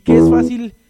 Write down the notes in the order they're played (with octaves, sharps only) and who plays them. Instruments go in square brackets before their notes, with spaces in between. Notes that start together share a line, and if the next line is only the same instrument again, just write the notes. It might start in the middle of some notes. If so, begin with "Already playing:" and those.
[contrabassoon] E2